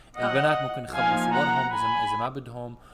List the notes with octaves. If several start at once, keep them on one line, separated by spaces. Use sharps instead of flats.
D#5 F#5
F3 A#3 D#4 F5 G#5
F#5 A#5
G#5 B5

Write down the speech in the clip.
آه. البنات ممكن يخبوا صورهم إذا إذا ما بدهم